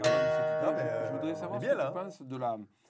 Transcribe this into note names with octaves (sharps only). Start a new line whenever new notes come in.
D#3 F#4